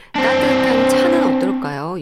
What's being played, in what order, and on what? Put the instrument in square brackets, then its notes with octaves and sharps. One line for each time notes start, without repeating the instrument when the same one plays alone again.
[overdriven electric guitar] C4 D4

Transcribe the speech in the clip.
따뜻한 차는 어떨까요?